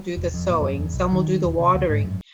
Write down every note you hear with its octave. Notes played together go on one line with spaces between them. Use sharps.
F1
F2
A#2
F#2
E2
B1
D#3
D#1
C3
D2
G#2
F#2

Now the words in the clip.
do the sowing, some will do the watering,